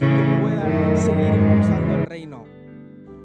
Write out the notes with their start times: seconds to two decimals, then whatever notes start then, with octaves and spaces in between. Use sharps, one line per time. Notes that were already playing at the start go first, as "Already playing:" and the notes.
Already playing: A2 C#3 E3 C#4
0.62 F#2 A2 D#3 A3
1.15 G#2 G#3
1.68 E2 C#3 E3